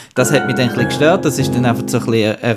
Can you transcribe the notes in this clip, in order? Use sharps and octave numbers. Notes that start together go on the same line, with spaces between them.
G#2 F3 A3 C#4 F#6
F6
F#5 F#6
G6
F2 C3 D#3 G#5 G#6
C#2 C3 D#3 G#3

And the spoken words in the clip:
Das hat mich dann ein bisschen gestört, das ist dann einfach so ein bisschen eine